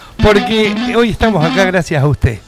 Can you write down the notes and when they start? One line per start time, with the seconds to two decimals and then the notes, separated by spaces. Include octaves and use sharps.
0.20 A3
0.36 B3
0.51 A3
0.65 G#3
0.77 A3
0.81 B3
1.21 A3
1.41 B3
1.48 C4
1.56 B3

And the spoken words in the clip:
porque hoy estamos acá gracias a usted.